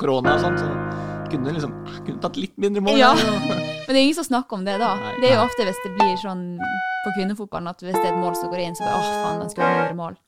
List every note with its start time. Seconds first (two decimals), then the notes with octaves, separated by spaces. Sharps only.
0.24 G#1 F4 D#5 F6 F#6
3.13 B2 D#3 D#5
4.69 B4
6.00 A5
6.59 F#5
7.94 F4 A4
8.81 G#3 G#5
9.59 B3 C#4 D4 A#4 C5